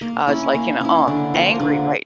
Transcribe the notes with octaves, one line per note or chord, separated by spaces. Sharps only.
A#3
C#4 E4
A#3
C#4 E4
D3
F3 A#3
D3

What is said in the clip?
as like, you know, oh, I'm angry right